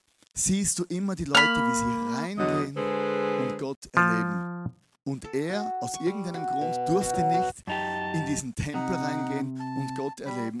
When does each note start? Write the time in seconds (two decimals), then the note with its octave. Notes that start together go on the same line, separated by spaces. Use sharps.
1.35 A#3 B5 F6
2.38 E2 D3 F#3 D#5
2.76 D3 G#3 G#4 A4 B4 C5
3.97 F3
5.24 A4
5.50 F#4
5.94 C#6
6.07 G3
6.34 F#4
6.61 B2
7.01 F#4
7.14 F#3
7.34 F#4
7.67 F#2 D#4 G4 A5
8.74 C3 D#4 F#5
9.60 A5
10.26 G3 B5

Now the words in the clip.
siehst du immer die Leute, wie sie reingehen und Gott erleben. Und er aus irgendeinem Grund durfte nicht in diesen Tempel reingehen und Gott erleben.